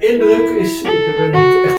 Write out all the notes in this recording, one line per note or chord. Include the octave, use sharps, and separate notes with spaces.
E4
A4
F#4